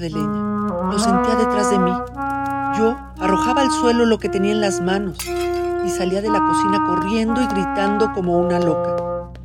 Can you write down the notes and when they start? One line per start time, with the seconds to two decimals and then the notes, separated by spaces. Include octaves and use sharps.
0.09 G#3
0.71 F3
0.81 F#3
0.91 G#3
1.02 A#3
1.12 B3
2.15 C#4
3.18 D#4
4.21 F4
5.23 F4
6.26 D#4
7.28 C#4
8.31 F3